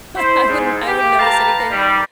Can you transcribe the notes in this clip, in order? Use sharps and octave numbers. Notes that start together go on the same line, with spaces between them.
E4 C5
G#2 G#3
G4 G5
B4 F5 A5 A#5
D#3 G3